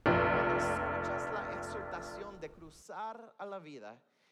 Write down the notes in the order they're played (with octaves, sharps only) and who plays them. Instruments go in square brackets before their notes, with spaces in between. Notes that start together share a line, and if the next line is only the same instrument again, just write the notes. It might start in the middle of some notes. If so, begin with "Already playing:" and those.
[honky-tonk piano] F1 A#1